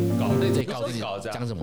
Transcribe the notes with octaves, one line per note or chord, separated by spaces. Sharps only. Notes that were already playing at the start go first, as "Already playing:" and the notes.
Already playing: G#2 F3 A#3 C#4 F4
A#2
C3